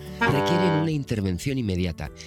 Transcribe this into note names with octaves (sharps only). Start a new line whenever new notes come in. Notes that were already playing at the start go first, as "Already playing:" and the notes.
A#3
F#2
G2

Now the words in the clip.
Requieren una intervención inmediata